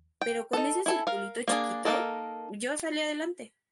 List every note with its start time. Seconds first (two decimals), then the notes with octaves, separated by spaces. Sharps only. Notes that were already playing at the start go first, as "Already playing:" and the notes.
0.21 G5
0.53 D#4 A4
0.86 E4 A4 G#5
1.07 A#4 F5
1.48 A#3 D4 G#4
1.85 A#3 D#4 A4 A#4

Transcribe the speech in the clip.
Pero con ese circulito chiquito yo salí adelante.